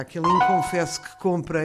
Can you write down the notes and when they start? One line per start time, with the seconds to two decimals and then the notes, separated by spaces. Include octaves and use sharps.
0.24 C6
0.30 A#5
0.35 B5
0.41 F#5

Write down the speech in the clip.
aquele inconfesso que compra